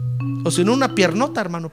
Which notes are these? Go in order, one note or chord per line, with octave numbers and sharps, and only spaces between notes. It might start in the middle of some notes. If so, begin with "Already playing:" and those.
Already playing: B2
C#4
E4
E4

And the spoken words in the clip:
O si no, una piernota, hermano.